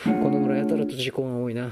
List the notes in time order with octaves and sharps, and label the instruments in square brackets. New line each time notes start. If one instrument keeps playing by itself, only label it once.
[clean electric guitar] A3 D4 F4 F#4 G#4 C#5